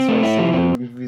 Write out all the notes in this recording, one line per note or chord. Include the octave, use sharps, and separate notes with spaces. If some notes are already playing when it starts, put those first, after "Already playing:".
Already playing: C4
A3
E4
F3
C4